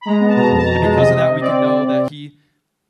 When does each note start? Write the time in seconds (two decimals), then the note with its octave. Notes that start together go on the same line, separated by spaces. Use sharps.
0.01 B5
0.05 G#3 A#5
0.20 B3
0.28 A5
0.36 B2 A#5
0.43 A5
0.50 F2 A#5
0.57 A5
0.65 F2 A#5
0.72 A5
0.81 G#3
0.96 C3 D#5
1.11 C3
1.26 C3
1.41 C4 D5